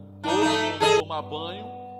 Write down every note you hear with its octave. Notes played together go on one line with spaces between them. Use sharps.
D4 D#4
A3 D#4
G#4 A4 D#5